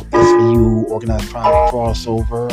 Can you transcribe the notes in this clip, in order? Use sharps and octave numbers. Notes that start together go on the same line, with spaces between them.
D4 F4 A4 D5
A#4 D#5 G#5 B5